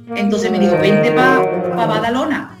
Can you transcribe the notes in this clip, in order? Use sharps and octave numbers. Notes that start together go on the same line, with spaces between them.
A#3
F#3
F3
D#3
D#3
D#3
F#3
F#3
F3
F3
F3
D#3